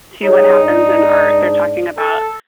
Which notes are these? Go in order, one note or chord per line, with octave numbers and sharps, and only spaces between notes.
G3 D#4 G#4 C#5
G#2 D4 D5
A4